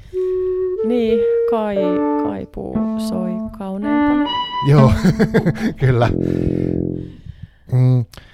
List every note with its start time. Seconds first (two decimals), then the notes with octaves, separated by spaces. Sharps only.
0.13 F#4
0.77 A4
1.07 A#4
1.76 D4 A4 D5
2.75 A3
3.84 D4
4.29 B5
4.78 A3
6.02 F1